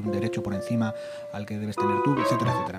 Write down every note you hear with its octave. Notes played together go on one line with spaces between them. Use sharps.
F4 C5
D5
F4 F#4 B4 D#6
D#4 E4 C5 C#5 C#6
B2 C#5 A5